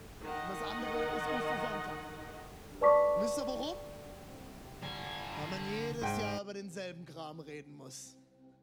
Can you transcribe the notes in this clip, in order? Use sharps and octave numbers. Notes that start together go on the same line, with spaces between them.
D#3 A#4 D#5 F#5
B4 D5 A5 C#6 D6 B6
D3 G#5
G#2 G5 G#5